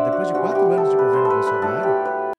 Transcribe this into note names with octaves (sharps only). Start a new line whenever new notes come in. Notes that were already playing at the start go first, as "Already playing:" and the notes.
Already playing: D3 F#3 A3 C5 D5 E5 F#5
F#4
C3 E3 G3 F#4
F#4 G4
A4
B4
C5
A4
B4
B4
A2 F#3 A3 A4
G4
B4